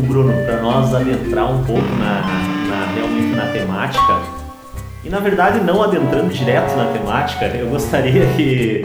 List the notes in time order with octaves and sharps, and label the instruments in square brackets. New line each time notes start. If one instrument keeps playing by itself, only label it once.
[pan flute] C#4
D5
A3
C4
F4
[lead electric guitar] D#3 G3
D4 C6
D4 D#5
D5
[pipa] C4 C#6
[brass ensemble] B3 D4 E4
C#3 F#3
F#5
A#2
E3 G3 A3 F#4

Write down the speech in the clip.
Bruno, para nós adentrar um pouco na, na, realmente na temática, e na verdade não adentrando direto na temática, eu gostaria que